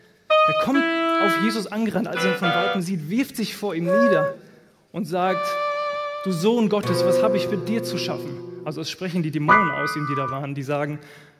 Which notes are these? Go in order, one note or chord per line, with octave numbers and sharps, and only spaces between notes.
D#5
E4
D3 C4 D4 B4
B2 G3 A#3 B3 B4 F5
C#5
D5
B2 F3
B5 D6 D#6 F#6 B6 C7